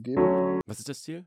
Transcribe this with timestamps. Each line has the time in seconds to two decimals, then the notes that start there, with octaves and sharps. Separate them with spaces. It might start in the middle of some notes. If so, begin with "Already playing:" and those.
0.16 D3 F#3 A3 C#4